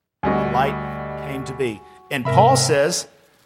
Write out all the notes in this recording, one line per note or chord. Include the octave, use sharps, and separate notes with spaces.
D2 G3 F#4 D#5 G#5
G#2 C3 A#4 E5 B5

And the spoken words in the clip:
The light came to be. And Paul says,